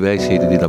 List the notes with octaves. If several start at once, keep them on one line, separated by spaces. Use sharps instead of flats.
E2 B2 F#3 B3 D5 E5
C5 D5